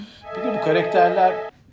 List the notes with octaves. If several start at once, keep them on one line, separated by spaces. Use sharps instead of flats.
A4 D#5 E5 G#5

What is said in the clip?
Bir de bu karakterler